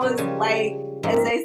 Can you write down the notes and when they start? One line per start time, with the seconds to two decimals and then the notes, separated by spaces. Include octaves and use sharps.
0.01 A#2 C#3 F#3
0.17 C#3 F3 G3 G#3 G#5 A5
1.03 G#2 C#3 F3 G#3 A#3 C4